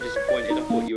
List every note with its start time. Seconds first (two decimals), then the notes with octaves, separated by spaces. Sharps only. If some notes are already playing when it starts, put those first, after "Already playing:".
0.01 B4
0.16 C#5
0.29 D5
0.50 D#4
0.70 A#3